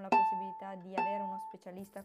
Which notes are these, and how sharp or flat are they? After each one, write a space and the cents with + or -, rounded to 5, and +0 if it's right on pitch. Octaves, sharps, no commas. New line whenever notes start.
A5 +0
A5 +5